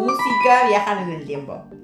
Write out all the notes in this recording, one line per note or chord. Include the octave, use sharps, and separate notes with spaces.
D6
B5
B5
D#7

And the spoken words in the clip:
música viajan en el tiempo.